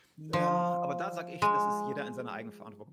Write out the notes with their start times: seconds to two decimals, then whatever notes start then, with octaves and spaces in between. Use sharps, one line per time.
0.33 F3
1.42 G#3